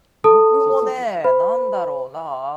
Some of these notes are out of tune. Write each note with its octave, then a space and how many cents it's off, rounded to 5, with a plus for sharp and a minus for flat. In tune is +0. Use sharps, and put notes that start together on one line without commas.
A4 +0 A5 +20 D#6 -10
C5 -25 B5 +0